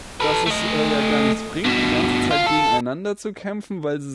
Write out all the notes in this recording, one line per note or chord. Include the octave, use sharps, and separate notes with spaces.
A4 B4
A3 D#5
G2 B2
F4
A4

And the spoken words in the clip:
dass es äh, ja gar nichts bringt, die ganze Zeit gegeneinander zu kämpfen, weil sie